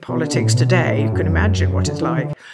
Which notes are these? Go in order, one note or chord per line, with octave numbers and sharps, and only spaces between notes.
B2
D3
B2
A2
B2
B2
A2
A2
F#2
F#2
E2
F#2
F#2
F#2
D3
E3
D3